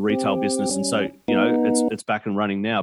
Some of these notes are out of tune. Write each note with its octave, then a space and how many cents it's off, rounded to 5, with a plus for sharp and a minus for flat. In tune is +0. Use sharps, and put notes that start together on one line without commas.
C4 +0 G4 +10
G3 -10 C#4 +0
B3 -25 D#4 +0